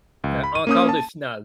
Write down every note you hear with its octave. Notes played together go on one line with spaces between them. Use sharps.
C#2
B5
D#7
A#3 C#4 D#6
A5